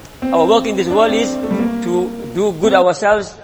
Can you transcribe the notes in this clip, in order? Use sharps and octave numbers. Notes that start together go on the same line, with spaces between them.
C4
D4
C4
A3
G3
A#3
C4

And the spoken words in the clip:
Our work in this world is to do good ourselves